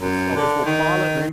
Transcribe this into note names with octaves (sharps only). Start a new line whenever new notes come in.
F#2
D3
D#3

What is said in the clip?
before, before Pilate, and then